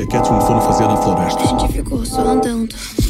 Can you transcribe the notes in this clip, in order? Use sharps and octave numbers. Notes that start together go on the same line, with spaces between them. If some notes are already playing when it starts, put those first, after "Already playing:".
E3 G#3 B3 C4 D4
F2 D#3 C4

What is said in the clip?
a Catherine foram fazer na floresta? A gente ficou só andando.